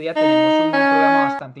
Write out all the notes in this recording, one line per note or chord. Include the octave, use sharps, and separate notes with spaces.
D#4
C#4